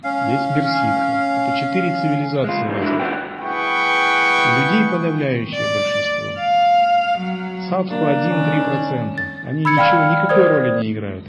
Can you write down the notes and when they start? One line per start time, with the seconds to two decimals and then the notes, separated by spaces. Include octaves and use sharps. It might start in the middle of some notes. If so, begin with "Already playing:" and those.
0.04 C#4 F5
2.44 G#3 F4
2.66 F2 G#2 D#3 E3 G3
2.81 D4 E4 F#4 A#4
3.00 C#4 F4 B4 F#5 G5
3.40 E4 G#4 B4 F#5 G5 C#6
5.55 D5
6.39 F5
7.18 F#3
7.91 A#3 D4
8.30 D#3 C#4
9.18 A6
9.65 B5 E6 G#6 C#7
9.77 D5 F5 G5 B5 F6
10.29 A#4 C5 D5 D#6 G#6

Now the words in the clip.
есть мир ситхов. Это четыре цивилизации разных. И людей подавляющее большинство. Садху 1-3%. Они ничего, никакой роли не играют.